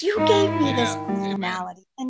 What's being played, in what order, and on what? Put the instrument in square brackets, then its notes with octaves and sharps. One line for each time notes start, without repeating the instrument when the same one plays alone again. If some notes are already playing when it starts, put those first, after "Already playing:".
[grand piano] G#2 [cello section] D#4
[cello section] E4
[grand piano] D#3
G3